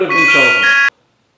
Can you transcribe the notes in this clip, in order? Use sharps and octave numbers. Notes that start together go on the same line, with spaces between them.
C#6 B6 D#7
F6 D7 D#7 F7 G7
F6
G#6 A#6 D#7 G7